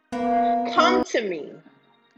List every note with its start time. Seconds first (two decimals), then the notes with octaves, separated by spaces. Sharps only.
0.12 A#3 B3
0.77 B3 D#4